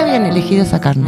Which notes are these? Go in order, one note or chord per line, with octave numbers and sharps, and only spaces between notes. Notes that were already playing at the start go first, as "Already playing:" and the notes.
Already playing: B2 F#3 D5 E5
F#5
A2 F3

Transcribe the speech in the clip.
habían elegido esa carne.